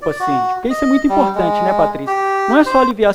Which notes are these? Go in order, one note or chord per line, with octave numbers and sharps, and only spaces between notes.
D5
F#4
D#5
G3
G#3
G4
C5